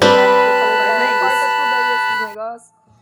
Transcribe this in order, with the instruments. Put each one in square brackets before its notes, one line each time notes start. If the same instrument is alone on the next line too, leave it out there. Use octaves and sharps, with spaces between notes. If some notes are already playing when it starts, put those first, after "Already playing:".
[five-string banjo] G3 C4 [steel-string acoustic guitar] B4 [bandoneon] A5 [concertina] B5 F#6